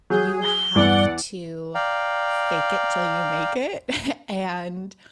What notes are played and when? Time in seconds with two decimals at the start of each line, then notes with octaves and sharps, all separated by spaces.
0.10 F#3 G#4 G6
0.41 G7
0.76 E2 G2 E3 D5 F#5
1.74 D5 F5 G5 A#5